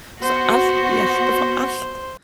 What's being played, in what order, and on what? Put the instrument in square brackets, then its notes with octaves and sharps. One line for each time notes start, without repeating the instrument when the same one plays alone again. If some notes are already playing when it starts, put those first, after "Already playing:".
[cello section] B3 F#4 [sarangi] C5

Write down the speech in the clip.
Så alt hjelper for alt.